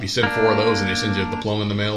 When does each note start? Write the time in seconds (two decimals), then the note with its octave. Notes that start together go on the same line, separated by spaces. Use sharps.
0.23 A#3 D4